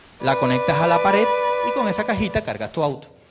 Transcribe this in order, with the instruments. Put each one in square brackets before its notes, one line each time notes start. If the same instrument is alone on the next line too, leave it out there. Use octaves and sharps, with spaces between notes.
[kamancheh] B4 D5